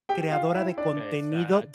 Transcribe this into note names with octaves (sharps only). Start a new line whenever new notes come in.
G4 G5
F4 F5
E4 E5
D4 D5